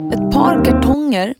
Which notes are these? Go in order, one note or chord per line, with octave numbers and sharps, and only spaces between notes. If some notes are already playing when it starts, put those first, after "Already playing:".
Already playing: D#3
C2
D#3 C#4
C4
D#2 A#3
C4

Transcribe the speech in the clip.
ett par kartonger